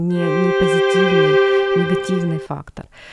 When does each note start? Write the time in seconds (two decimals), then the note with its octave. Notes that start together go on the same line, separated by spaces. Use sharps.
0.14 G4 C5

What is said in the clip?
не, не позитивный, негативный фактор.